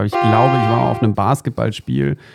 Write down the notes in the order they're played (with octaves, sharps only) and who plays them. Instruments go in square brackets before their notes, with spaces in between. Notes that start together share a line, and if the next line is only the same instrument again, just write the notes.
[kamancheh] F4 G4